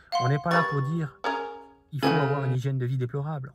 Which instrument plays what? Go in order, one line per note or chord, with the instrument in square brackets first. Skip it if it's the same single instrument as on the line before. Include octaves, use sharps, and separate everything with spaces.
[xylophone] F5 F#5 C6
[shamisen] G3 G#4 B4 [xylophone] C#6 A6
[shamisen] C#4 G#4 A#4
[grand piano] C#3 [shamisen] E3 C4 F#4 [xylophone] A4 G#5 G#6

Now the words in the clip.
On n'est pas là pour dire il faut avoir une hygiène de vie déplorable.